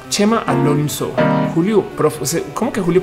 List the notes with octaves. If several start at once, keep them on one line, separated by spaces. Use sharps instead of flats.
C3 F3 A#3
C3 D#3 G3 A#3 D#4